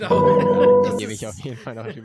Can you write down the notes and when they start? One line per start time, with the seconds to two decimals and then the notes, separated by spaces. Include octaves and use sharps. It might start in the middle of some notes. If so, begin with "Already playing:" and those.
0.10 G1 G2 D#3 B4
0.24 B4
0.37 B4
0.51 B4
0.65 B4